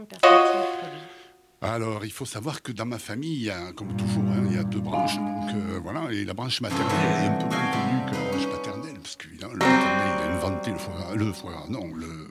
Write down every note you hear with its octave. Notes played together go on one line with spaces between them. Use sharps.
F4 F#4 C#5 D#5
G2 A#2 G3
G#3 D4 F5 G#5
G2 C3 C4 C#4 F4 A4
C3 D#3 E3 F#3 G3 A3
F#4 A4 D#5 F5 G5 G#5
C3 G3
D#4 B4 F5 B5
C#4
F#3 G3 C4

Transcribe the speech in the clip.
de perspective de produit? Alors, il faut savoir que dans ma famille, comme toujours, hein, il y a deux branches. Donc euh, voilà, et la branche maternelle, elle est un peu moins connue que la branche paternelle, parce qu'évidemment, le paternel, il a inventé le foie, le foie, non, le